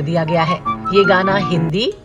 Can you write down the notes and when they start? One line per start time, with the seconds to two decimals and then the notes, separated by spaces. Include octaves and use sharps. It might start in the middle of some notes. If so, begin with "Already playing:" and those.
Already playing: A2 C#3
0.27 A#5
0.39 D6
0.47 C#6
0.65 A2 D6
0.85 E6
0.95 E6
1.04 A#2 F6
1.22 D6
1.29 A#2 D3
1.41 D6
1.54 C#3 E3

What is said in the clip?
दिया गया है। ये गाना हिंदी